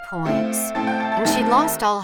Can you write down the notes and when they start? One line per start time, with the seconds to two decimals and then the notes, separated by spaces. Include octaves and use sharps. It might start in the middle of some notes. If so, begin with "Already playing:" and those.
Already playing: F5 F6
0.25 A2 A3 C4
0.75 A2 A3 C4 A5 A6
0.87 G5 G6
1.00 A5 A6
1.12 A5 A6
1.25 D#2 D#3 A3 C4 A5 A6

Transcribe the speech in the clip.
points, and she'd lost all